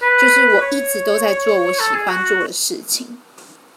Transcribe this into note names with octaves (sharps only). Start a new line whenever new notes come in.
B4
C#5
A4
G#4
F#4
F#4